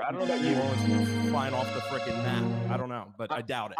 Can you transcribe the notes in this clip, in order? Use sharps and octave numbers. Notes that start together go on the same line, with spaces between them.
B3 F5 G#5 G6 A6
G#2 A#3 G6 C7
C#5 F5 E6
A#2 F#3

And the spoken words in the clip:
I don't know about New you. Orleans from flying off the freaking map. I don't know, but I, I, doubt it.